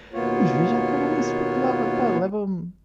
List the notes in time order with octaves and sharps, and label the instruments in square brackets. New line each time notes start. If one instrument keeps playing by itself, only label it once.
[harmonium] D#2 B2 A#3 B3 F4 C#5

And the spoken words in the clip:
vamos ver, já caga nisso, puto, leva, pá, leva,